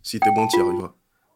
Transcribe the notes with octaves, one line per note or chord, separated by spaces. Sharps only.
G5
A5
F4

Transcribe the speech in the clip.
Si t'es bon, t'y arriveras.